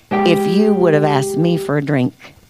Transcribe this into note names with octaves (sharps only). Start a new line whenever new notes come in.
G#3 G4 G5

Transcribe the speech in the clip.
if you would have asked me for a drink,